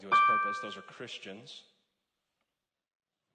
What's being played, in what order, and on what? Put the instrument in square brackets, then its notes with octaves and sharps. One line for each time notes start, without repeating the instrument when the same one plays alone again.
[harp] D6 G6